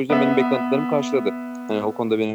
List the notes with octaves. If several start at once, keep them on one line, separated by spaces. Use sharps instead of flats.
B3 E5